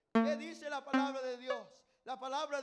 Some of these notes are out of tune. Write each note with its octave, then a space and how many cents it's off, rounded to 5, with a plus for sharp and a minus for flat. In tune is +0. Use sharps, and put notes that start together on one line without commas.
A#3 -45
C4 +5
C#5 +40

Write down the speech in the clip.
¿Qué dice la palabra de Dios? La palabra